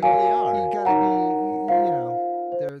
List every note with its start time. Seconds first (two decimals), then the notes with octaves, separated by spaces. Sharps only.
0.03 F#4 A#4 C#5 F5 G#5
0.85 D#4 A#4 C#5 F#5 A#5
1.68 F4 C5 F5
2.52 C5